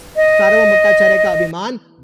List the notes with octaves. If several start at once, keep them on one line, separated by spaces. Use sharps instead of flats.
D#5